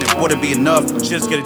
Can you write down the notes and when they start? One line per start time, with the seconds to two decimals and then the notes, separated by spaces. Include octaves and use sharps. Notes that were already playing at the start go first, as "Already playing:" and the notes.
Already playing: F2
0.08 F4
0.16 F#3 D#4
0.42 F#2 C#4
0.62 C#4
0.68 D#3 B3
0.94 A#2
1.21 A#2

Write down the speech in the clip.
it wouldn't be enough. Shit's getting